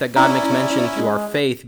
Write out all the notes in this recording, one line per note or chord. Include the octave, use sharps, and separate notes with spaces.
C#4 E4 D5 A#5
G#3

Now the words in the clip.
that God makes mention through our faith